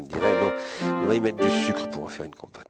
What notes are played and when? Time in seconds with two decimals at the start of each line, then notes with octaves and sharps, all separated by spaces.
0.20 C4 F4 A#4 D5
0.79 F3 C4 F4
1.38 A3 D4 G4 D5